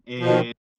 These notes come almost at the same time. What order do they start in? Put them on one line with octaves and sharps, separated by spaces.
F3 B2 D#3